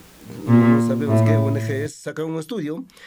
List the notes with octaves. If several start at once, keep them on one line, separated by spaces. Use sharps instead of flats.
A#2
A2